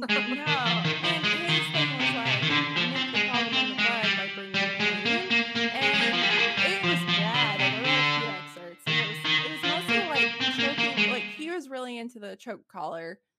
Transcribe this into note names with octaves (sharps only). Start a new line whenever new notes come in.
G#3
D#3
F3
D#3
F3
G#3
D#3
D3
C3
C3
D#3
D3
F3
C4
G#3
A#3
C4
G#3
G3
G3
G#3
A#3
A#3
A#3
G#3
G#3
A#3
F3
G3
G#3
A#3
G3
F3
F3
D3
C3
D3
D#3
D#3
F3
A#3
A#3
C4
A#3
A#3
G#3